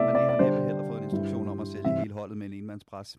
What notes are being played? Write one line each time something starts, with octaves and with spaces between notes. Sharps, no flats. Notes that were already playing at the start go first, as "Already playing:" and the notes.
Already playing: C3 A3 E4 D5 E5
D5
D5
D3 G3 D4 C5
G2 G3 E4
C3 E3 G3 C4 E5